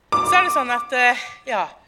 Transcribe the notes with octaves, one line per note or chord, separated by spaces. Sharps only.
D6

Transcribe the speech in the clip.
så er det sånn at eh, ja,